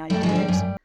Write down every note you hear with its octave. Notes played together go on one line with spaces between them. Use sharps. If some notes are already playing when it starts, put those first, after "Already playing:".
F#2 G3 A3
F#3 G#3
D3
G3
F#2